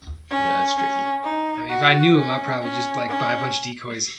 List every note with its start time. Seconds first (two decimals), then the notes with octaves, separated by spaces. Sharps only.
0.30 C#4
0.77 C#4
1.24 D#4
1.70 F#4
2.16 C#4
2.62 C#4
3.09 C#4